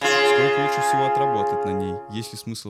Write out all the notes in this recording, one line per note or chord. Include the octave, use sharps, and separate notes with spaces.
C#3 F4